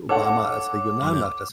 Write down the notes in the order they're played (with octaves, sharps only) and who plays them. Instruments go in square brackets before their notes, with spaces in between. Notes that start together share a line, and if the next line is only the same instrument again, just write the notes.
[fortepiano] A4 C#5 F#5 [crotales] D6